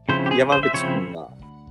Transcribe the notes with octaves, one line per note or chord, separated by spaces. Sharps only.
C#3 F3 C4 E4 C5
G4
G#4
C5
E5
C#3 F3 C4 E4 C#5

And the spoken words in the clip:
山口くんが、